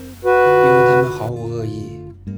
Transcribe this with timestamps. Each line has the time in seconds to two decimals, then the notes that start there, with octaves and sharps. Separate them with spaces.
0.25 F#4 B4